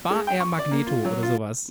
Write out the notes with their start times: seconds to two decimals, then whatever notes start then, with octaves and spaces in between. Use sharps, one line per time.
0.11 G#3
0.27 G5
0.40 C#6
0.59 D5
0.71 A#3
0.87 F4
1.05 F#3
1.23 F4